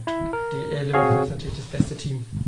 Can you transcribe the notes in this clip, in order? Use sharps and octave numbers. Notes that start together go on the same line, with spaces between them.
E4
A#4
C4 F#4 G#4 C#5 F5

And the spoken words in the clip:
Die, äh, Liverpool ist natürlich das beste Team